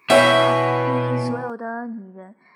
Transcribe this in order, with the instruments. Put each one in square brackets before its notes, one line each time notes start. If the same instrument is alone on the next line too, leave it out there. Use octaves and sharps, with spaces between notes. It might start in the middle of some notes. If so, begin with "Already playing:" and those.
[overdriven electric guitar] B2 [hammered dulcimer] E3 [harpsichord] C#5 F#5 G5 [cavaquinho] E5